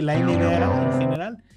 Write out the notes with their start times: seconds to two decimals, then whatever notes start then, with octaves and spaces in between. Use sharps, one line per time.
0.14 B2 C4
0.29 F#2 D4
0.44 C4
0.53 F#2 B3
0.70 C3 C4
0.82 B3
0.94 C4